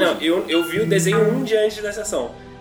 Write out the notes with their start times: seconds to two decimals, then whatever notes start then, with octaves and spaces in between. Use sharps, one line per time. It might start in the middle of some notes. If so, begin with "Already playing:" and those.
0.52 F6
0.76 E3
1.12 G#3